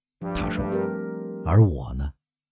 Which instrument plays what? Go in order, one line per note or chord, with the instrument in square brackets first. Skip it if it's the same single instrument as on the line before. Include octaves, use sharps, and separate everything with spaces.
[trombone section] G2 [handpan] F3
[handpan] A3 D4
[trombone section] G2 [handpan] G3
[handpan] C4 G4 A#4